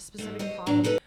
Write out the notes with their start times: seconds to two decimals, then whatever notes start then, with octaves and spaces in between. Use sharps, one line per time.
0.18 G#2 A3
0.39 C5 C#5 D#5
0.66 E2 A2 D4 A#5
0.84 D#4 A4 B4 C5 D#5